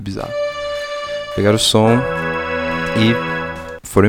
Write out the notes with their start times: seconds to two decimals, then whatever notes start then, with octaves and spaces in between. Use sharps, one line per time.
0.19 D5
1.81 E2 B4 C#5 E6 G#6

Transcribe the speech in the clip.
bizarro. Pegaram o som e foram